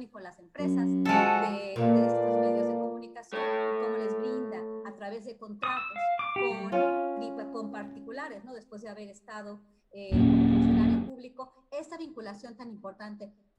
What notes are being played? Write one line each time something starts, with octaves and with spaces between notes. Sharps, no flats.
F#2
F3 G#3 F#4 A4
A#2 A#3 A4 B4 D5
A3 C#5
D#6
E6
F5
D6
G4
G3
C#4 F4
D#1 F#2 A#2 C#4